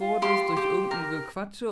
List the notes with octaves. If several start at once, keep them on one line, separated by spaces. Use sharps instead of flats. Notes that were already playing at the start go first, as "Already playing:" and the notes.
Already playing: F4
G4 C6
G4
A#4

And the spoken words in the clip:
wurdest durch irgendein Gequatsche